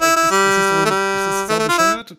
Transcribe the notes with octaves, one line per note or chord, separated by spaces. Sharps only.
E4
E4
G3
A3
G3
A3
A3
F4
E4